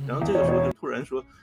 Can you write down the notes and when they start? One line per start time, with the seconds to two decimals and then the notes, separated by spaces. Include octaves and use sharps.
0.22 E2
0.35 C#5
0.42 E1
0.49 C#5